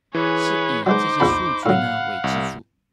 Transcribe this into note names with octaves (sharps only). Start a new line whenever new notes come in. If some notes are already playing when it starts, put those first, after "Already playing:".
E3 G#4 B4 C#5
F#3 G#3 D#4 B4 C5 D6
A#1 E2 A5 B5
A2 F#3 F5 F#5
C2